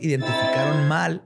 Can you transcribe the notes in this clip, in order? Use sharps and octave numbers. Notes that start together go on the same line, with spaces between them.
D2 C4 D#4 E4 E6 A6
C5 G#6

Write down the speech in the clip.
identificaron mal